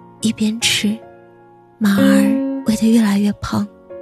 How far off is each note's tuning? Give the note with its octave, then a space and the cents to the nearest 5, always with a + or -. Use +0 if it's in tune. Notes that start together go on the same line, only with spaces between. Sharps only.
C#4 -40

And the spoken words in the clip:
一边吃，马儿喂得越来越胖，